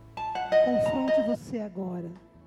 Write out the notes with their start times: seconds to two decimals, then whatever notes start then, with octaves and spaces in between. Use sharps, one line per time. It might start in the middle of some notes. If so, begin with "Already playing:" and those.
0.17 A5
0.35 F#5
0.52 D#5
0.86 A#5
1.08 D#5